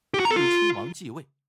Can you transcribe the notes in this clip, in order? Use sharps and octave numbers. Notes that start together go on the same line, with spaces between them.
G4
F#4
A#5
A4
F4